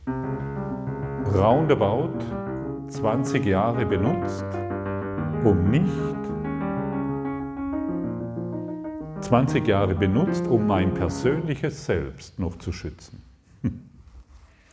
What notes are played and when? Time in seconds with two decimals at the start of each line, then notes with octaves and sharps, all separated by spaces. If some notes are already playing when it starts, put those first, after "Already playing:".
0.07 C3
0.23 C#2
0.39 C#2
0.55 G3
0.71 C3
0.87 C#2
1.03 C#2
1.18 C3
1.35 C2
1.50 C2
1.67 G3
1.83 C2
1.99 C2
2.14 A#2
2.31 G3
2.46 C2
2.62 C#3
2.78 C#3
2.94 C#3
3.10 C#4
3.26 C#3
3.42 C#3
3.57 C#3
3.74 G#3
3.90 G2
4.06 F4
4.22 G2
4.38 G2
4.54 F4
4.70 G2
4.85 G2
5.02 G2
5.17 D#2
5.33 G#3
5.49 D#2
5.66 D#2
5.81 C#3
5.97 G#3
6.13 G#3
6.29 D#2
6.44 C#4
6.61 G3
6.77 C#2
6.92 C#4
7.09 C#3
7.25 C#4
7.40 C#4
7.57 C#4
7.73 D#4
7.88 F3
8.04 A#2
8.20 A#2
8.36 F3
8.52 D#4
8.68 D#4
8.84 D#4
9.00 D#3
9.16 G3
9.32 D#2
9.48 D#3
9.64 D#2
9.80 D#2
9.96 G3
10.11 G3
10.27 F3
10.44 G#3
10.59 G#3
10.75 F3
10.92 C#3
11.07 C#2
11.23 F3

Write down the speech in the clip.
roundabout 20 Jahre benutzt, um nicht 20 Jahre benutzt, um mein persönliches Selbst noch zu schützen.